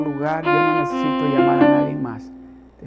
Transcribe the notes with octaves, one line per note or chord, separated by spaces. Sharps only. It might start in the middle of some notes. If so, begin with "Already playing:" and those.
Already playing: D4
F4
C4
F4
D4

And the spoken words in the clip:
lugar, yo no necesito llamar a nadie más. Te